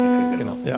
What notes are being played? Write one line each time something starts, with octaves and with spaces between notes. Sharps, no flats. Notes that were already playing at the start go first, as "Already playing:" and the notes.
Already playing: B3